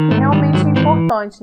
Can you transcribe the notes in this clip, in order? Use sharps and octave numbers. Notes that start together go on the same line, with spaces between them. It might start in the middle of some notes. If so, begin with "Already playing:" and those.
Already playing: D#3
G#2 A3
D#3 G3
G#2 F#3
E3 C4